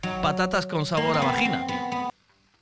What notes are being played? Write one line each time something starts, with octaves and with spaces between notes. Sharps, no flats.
F#3
A#3
C4
B3
C4
B3
B3